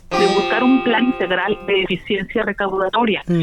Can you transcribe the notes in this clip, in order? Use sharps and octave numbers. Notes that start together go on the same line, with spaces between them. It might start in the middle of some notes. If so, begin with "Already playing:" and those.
F3 G4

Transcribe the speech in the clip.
de buscar un plan integral de eficiencia recaudatoria